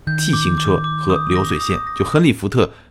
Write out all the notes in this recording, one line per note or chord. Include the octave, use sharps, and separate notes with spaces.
D#3 G6
D6
D6
D6
D#6
A#6
D#6
A#6